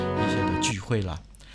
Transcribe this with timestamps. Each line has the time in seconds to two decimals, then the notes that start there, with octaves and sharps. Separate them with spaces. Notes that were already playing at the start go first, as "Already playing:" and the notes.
Already playing: F#2 C#3 F#3 B3
0.17 D#4